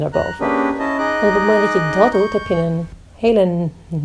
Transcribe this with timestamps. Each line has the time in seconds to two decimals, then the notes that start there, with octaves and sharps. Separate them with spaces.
0.13 A#5 F#6
0.40 A#3 C#4 D4 G4 G#4 B4
0.79 C#4 E4 D#5 A5
0.98 D#4 G#4 D#5 D6 F#6
2.13 C#6 G6